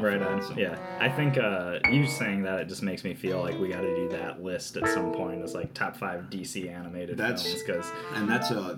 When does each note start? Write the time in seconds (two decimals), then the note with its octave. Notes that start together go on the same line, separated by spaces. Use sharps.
0.17 G4 B4
0.66 F3 F#3
1.84 G2 D#3 C#7
3.26 C#3 C6 C#6
3.47 E4 D5
3.72 B4
4.10 G3 C#4 A4
4.82 E4 A4 A#4
7.45 A4 B6
7.78 E4
8.02 F3
8.26 G3 A#3 A4
8.40 D#5 F5 A5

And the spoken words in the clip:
Right that, on. so. Yeah, I think uh, you saying that it just makes me feel like we got to do that list at some point as like top five DC animated That's- films because And that's a